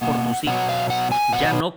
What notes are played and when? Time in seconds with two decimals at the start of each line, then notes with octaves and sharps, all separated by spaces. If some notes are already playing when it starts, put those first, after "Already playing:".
Already playing: B2 A#3 F#5
0.47 B2 F#3 B3 F#5
0.69 F5
0.90 F#5
1.12 G#5
1.32 B2 F#3 B3 F#5